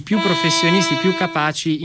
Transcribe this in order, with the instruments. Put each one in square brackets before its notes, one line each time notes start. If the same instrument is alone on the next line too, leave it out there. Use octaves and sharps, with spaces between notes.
[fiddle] E4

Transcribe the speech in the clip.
più professionisti, i più capaci